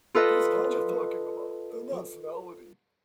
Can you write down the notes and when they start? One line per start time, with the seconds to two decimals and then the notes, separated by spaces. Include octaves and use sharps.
0.15 F4 A4 B4 D#5